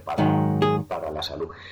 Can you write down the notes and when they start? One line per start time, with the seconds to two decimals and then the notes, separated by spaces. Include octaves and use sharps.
0.18 G#2 D#3 F#3
0.62 G#4